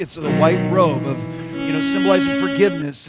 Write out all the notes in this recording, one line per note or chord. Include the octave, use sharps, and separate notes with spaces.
B2 D#3 F#3
E3
C#4